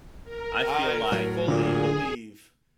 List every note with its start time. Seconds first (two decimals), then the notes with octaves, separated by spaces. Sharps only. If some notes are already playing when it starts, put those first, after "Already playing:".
0.24 A#4
1.12 A2 F#3
1.48 A#2 D3 G#4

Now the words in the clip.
I feel I like fully believe